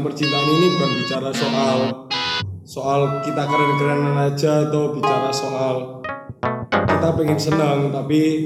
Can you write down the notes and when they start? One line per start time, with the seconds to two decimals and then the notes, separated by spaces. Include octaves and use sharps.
0.23 C#5
1.34 A#2
2.11 G#4 B4
3.04 E5
3.46 B5 C#6
3.81 B3
5.03 G#4 F5 C6
6.04 C#4 D#5
6.43 B2 A3
6.72 G2 F3 G#3 C4 C#4 F#5
6.88 F#2 C3 E3 D4 D#4
7.28 G#2
7.52 G3